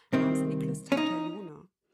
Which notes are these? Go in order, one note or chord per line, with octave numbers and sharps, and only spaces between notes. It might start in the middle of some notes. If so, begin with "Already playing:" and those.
C2 C3 D#3 C4
C#4
D#4